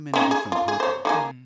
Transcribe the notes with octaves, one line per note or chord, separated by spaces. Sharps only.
C4 C#4 D#4
G#4
F4
G#4
C5 C#5
D#3 A#3 G#4